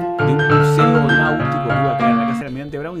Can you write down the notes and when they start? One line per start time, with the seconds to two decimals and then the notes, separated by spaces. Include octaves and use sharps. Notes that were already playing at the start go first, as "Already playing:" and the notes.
Already playing: F3
0.19 D3 F6
0.39 G6
0.50 D3 E6
0.60 F6
0.79 A#3 E6
0.95 F6
1.09 F3 G6
1.25 F6
1.40 C#3
1.70 C#3 F6
2.00 A#3 D6